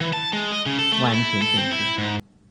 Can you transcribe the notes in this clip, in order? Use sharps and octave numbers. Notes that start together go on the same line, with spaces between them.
E3
A5
G#3
D#5
C#3
A4
A3
E4
A4
C4
E4
G#2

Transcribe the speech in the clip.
完全正确。